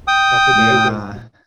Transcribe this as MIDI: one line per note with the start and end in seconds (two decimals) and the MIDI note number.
0.08 0.88 79
0.08 0.88 87